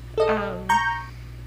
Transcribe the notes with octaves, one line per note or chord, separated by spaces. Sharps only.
A4 D#5
A#5 C#6 G6